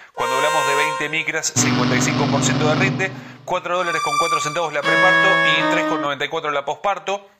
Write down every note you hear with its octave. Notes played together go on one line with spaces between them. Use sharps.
A#4 C5
B2 D3
D6
E3 C#5
D#4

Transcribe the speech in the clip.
Cuando hablamos de 20 micras, 55% de rinde, 4 dólares con 4 centavos la preparto y 3,94 la posparto.